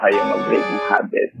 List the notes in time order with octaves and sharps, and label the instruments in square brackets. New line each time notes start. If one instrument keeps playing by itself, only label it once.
[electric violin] C#5 F#5 [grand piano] A5 D6
[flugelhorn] G#4 [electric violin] D5